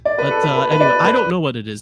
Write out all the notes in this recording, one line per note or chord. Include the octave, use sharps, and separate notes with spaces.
D5
B4
A4
B4
B4
B4
D5
B4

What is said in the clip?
But uh, anyway, I don't know what it is.